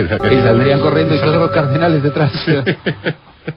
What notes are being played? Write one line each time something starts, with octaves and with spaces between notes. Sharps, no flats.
G#1 G2 B2 G4 C#5 E6